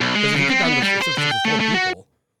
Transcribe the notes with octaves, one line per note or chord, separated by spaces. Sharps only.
B1
G#3
C#3
C4
B3
G3
C5
D3
G5
A3
A3
F#4